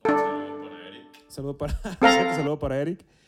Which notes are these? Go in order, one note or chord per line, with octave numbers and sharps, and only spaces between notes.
D4 A4
C4 A4 F5 A#5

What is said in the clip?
Un saludo para Eric. Saludo para, cierto saludo para Eric.